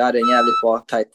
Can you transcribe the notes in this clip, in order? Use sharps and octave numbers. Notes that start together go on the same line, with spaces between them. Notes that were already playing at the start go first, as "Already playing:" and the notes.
E6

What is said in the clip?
hade en jävligt bra tajt